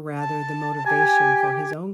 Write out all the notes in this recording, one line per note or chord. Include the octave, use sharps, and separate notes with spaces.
A5
G4 G#5